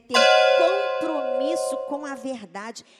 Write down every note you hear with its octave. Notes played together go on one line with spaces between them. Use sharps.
C5 C#5 D#5 F#5 C6